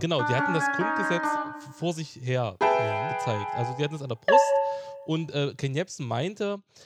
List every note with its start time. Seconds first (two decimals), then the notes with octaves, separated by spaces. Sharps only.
0.19 D4
0.38 C#4
0.60 G#5
0.80 D#4
1.03 C6
1.23 D4
2.61 G#4 B4 E5 G5 A5
4.28 C#5 A5